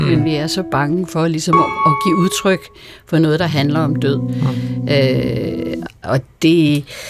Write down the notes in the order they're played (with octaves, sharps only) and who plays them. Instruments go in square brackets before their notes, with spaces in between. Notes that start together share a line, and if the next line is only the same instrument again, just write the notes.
[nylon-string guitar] E4 F#5
[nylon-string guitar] G#4 A5 [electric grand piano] C#6
[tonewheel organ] G#2 E3 F#3
B2 F#3 B3 C4
F3 B3 E4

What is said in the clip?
men vi er så bange for ligesom at, at give udtryk for noget, der handler om død. Mm. Øh, og det,